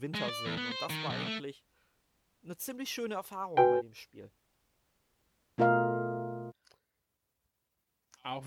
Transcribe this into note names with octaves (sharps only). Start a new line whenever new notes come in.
G#3
D5
E2
B3
C5
D#3
B1
A3
F#4 B4 G5 G#5
B2 A3 F4 A#4 D#5 F5